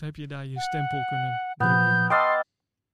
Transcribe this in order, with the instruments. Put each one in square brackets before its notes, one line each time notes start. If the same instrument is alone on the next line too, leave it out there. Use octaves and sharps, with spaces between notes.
[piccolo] F#5
[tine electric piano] A#2 F3 [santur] B3 [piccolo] G6
[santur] D#5 F5 A5 [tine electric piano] G5 D6 E6 [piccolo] C6